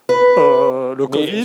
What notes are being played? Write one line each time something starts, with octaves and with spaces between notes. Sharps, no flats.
B4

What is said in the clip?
Euh, le Covid.